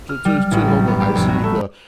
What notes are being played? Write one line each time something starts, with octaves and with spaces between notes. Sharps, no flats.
F6
G3
A1
G3
B3
G4
F1
F#4
A3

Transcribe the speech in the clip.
最最最后呢，还是一个